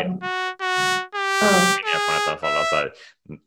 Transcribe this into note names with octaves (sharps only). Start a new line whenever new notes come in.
F#4
F#4
G4
G#4
E5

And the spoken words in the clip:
helt Alltså, uh. Min erfarenhet i alla fall. Alltså här,